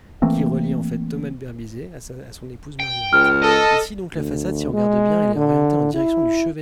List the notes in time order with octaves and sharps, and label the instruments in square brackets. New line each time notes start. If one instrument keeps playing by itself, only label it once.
[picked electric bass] E3 A3 A#3 C4
[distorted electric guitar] G5
[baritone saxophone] C#2 [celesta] F6
[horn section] A4 [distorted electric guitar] D#5
[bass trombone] D2
G#3
D3
E4